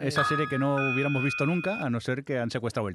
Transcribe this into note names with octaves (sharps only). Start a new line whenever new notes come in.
D#6 G#6
F6 F#6 D#7